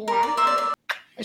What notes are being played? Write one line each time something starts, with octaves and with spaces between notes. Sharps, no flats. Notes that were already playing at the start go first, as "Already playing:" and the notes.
A#4
D5
C5 E5
D5
D5